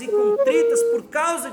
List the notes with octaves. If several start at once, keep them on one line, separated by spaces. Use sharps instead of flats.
A#4
G#4
C#5
C5
A#4